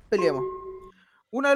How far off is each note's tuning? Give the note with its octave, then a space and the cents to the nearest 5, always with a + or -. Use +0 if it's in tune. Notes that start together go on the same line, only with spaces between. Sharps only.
F#4 +35